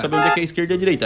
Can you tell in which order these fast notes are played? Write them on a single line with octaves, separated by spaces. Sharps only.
G#4 F5 A5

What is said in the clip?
saber onde é que é a esquerda e a direita.